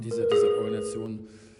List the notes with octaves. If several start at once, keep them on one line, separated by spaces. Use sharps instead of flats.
A#4
B4
G#4